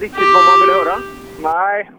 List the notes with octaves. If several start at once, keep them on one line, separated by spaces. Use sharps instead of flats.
G4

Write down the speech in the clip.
riktigt vad man vill höra. Nej,